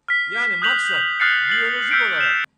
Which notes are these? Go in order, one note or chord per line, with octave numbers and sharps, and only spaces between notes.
F6 B6
D#6 F#6 G6 B6 F7 F#7
D#6 F6 F#6 A6 C7 C#7
A6 F#7
E6 F6 G6 B6 C#7 D7
E7 F7